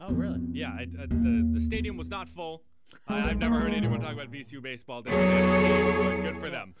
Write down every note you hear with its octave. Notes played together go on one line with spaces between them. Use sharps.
F2 B3
D#2
E2
G#3
B1
A#3
G#3
A#2
E2 F#3 G#4 A4 C#5